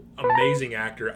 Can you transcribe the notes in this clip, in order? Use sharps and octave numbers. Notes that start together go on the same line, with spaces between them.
B4
A5
A#5
B4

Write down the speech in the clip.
amazing actor.